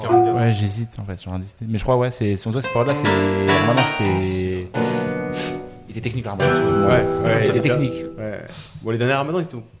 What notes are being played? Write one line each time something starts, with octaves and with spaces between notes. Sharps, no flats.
F4 F5 F#5
C5
D3
A#3 D4 E4
D3 E4 F#4 C#5 D5
A#4 D#5 F#5 G5 A#5
E3
B2 D3 F3 F#3 A#3 B3
E2 E3 G3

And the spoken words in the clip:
44. Ouais, j'hésite en fait, j'aurais hésité. Mais je crois, ouais, c'est, selon toi, cette période-là, c'est. Ramadan, c'était. Il était technique le Ramadan, ce moment Ouais, ouais, Il était technique. Ouais. Bon, les derniers ramadans, ils étaient